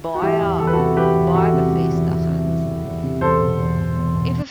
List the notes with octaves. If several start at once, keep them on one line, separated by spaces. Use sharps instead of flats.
F#4
E3 E4 G4
E2
E2 A4
B4
F#4 A4
C3
E3 G4 B4
E2
E2 F#4 A4
C3
E3
E2
E2
C3
E3
E2
E2
C3
E2 A4 C5
B2
E2
B2
E2
B2